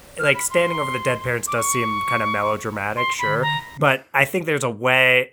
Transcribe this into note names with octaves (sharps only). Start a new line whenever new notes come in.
F6
B5
C6
D6
C#6
C6
B5
A#5